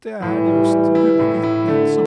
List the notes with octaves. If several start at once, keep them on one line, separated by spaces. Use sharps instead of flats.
A2 E3
G3
G3
E4
A2
E4
D3 A3